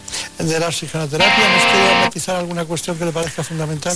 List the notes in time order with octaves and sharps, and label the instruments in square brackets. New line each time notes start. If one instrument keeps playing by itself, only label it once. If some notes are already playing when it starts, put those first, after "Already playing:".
[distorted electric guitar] A#3 C4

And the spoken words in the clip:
De la oxigenoterapia, ¿nos quiere matizar alguna cuestión que le parezca fundamental?